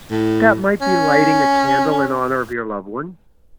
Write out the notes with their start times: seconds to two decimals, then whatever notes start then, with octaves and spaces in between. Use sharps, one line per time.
0.11 A2
0.81 C#4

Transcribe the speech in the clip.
That might be lighting a candle in honor of your loved one.